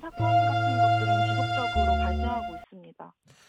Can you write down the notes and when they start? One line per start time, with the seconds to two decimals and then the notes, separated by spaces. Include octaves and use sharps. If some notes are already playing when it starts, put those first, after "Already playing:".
0.19 A2 F5
1.75 D2